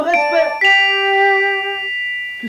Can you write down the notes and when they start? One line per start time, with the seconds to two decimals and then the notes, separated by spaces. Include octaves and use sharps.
0.14 D5 A5 D7
0.61 G4 B6 F7